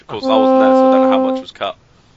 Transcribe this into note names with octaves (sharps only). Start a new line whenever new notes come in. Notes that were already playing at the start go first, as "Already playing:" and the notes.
C4